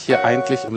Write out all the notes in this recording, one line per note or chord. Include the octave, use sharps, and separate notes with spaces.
F#4 A#4 C#5 F5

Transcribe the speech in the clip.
hier eigentlich im